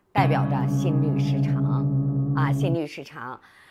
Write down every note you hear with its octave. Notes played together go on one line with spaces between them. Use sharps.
C2 C#3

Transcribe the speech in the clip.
代表着心律失常啊，心律失常。